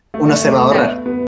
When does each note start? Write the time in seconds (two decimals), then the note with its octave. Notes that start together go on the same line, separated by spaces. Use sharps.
0.14 A3
0.29 A3
0.44 A3
0.59 B3
1.06 B3